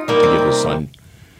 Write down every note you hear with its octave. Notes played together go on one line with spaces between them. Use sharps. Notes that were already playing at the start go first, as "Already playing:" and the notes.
Already playing: D#4 F4
G3 A#3
C4
C3